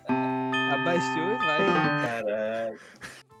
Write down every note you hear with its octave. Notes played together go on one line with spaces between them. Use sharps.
C3 A5
D#6 A6 D#7 G7
A5
D#6 A6 D#7 G7
G3
F3
D#3
D3 G6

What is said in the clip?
Abaixou e vai. Caraca.